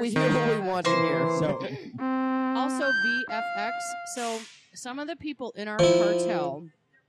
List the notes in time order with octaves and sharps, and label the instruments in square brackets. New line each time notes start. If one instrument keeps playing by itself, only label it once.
[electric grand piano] D#3
[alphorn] E3 [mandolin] A#3 C5
[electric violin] C4
G6
F5
[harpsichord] F3 E4